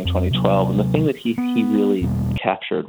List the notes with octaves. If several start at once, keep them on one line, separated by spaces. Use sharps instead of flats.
F2
C3 F#3
B3
E2 B2 G3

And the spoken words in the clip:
in 2012, and the thing that he he really captured